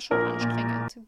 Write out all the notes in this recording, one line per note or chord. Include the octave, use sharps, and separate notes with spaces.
A#1 A#4
A#2